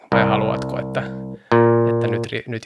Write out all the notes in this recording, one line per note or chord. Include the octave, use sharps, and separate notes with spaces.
C2
A#2